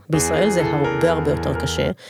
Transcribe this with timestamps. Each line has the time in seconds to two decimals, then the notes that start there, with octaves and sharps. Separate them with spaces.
0.13 E2 G#4
0.36 E2 G#4
0.60 E3 A4
0.84 E2 A#4
1.08 E2
1.31 E2
1.55 E3 A#4